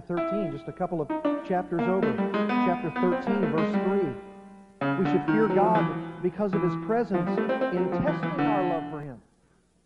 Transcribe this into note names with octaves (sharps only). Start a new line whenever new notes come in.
E4
D#4
D4
A#3
A3
G3
G#3
B3
B3
C4
A#3
A3
G#3
G3
C#3
D3
D#3
F#3
F3
E3
E3
F3
G3
A3
C4
C4
F#3
F3
E3
E3
D3